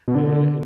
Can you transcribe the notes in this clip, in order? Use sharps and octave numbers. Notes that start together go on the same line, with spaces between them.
B2
D3